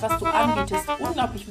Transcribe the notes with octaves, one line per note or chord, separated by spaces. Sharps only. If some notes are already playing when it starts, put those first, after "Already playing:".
E4
E4
D#4
D4
D#4
C#4
D#4
D4
B3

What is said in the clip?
was du anbietest, unglaublich